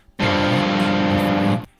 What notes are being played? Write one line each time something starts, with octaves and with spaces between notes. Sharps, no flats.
G2 F3